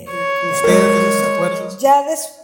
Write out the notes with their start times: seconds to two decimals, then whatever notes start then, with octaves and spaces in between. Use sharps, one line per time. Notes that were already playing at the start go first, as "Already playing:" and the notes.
0.11 C#5
0.64 G#3 A#4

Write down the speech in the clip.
de, ustedes, de, sus esfuerzos. Ya